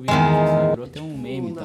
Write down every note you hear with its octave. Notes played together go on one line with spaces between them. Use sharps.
E2 D#3 G#3